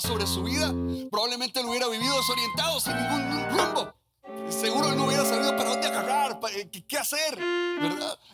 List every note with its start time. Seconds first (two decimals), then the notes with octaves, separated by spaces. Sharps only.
0.04 F2
1.67 F#5 C6
2.01 E2 C6
2.54 E2
2.86 A#1 A#2 E5 F#5 G5
3.24 D#3 G3
3.59 G#3 D#4 E5 D6 F#6
4.28 A3 C#4 G4
4.78 F#2 A2 D#3
5.24 D4 E5 F5
7.39 F4
7.79 D4